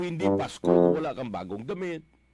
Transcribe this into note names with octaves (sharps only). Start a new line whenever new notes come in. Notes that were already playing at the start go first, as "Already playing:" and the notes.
G2
F2